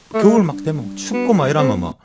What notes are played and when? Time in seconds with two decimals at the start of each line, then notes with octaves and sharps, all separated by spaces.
0.14 A3
0.22 G3 G#3
0.52 D4
0.83 G3
1.13 B3 F#4
1.43 G3
1.58 C4
1.73 B3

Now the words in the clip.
겨울 막 되면 춥고 막 이러면 막막